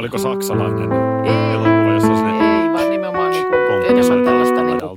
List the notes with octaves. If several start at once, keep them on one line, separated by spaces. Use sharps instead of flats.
G3
A2
C4
A2
E4
A3
E4
D5
F#4
B4
B3
F#4